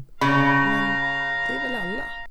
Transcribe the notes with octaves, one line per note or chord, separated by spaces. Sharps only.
C#3 F5 A#5 B5